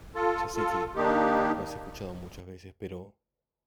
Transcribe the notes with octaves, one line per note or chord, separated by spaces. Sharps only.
F4 A4
F4 A4
D#3 A#3 D4 D#4 G4